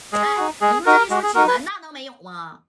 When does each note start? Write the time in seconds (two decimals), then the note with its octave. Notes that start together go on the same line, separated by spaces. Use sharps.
0.13 G#3 G#4
0.37 D#4 F#4
0.61 G#3 G#4
0.86 D#4 F#4 A#4
1.10 G#3 F#4
1.23 G#4
1.35 D#4 F#4 A#4
1.47 B4